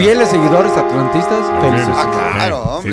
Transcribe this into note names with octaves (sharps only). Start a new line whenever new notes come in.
G#3 F4 G4 G#4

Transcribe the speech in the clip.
fieles seguidores atlantistas, Félix Ah, claro, hombre.